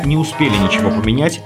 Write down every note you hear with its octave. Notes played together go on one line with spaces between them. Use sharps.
E3 A#5
C#3 F4 G#4
D3 G#3 F#4
A3